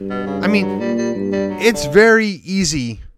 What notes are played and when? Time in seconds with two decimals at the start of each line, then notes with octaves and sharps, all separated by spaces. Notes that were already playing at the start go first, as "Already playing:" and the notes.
Already playing: G2
0.10 B2
0.26 C#3
0.45 D3
0.62 F#3
0.80 A#2 G3
0.98 G3
1.15 G2
1.32 G3
1.50 F#3
1.73 D3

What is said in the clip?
I mean, it's very easy